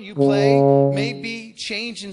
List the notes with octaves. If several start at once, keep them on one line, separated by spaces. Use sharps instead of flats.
C#3